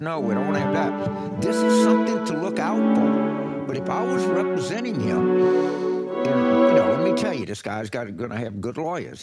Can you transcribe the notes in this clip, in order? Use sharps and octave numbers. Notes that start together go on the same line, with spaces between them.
G3 D4 A4
A3 E4 B4
D3 A3 C#4 E4 G4
F#3 C#4 F#4
D3 F#3 B3 F#4
B3 E4 G4 C#5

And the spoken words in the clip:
no, we don't want to have that." This is something to look out for. But if I was representing him, and you know, let me tell you, this guy's got going to have good lawyers.